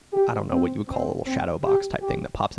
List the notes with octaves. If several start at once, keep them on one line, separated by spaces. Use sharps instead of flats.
G4
C4
C4
C4
G4
G4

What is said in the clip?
I don't know what you would call a little shadow box type thing that pops